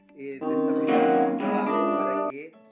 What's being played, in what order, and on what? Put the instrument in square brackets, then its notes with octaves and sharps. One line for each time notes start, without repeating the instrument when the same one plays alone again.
[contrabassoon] D#3 [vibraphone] C4 C#4
[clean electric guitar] F#3 A#3 F#4
[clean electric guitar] E2 G2 G#3 [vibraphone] B5
[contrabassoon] C#2 [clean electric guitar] D4 [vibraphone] A#4 E5 D#6
[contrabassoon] G2